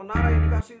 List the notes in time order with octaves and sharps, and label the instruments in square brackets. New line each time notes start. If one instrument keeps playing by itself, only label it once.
[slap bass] D#2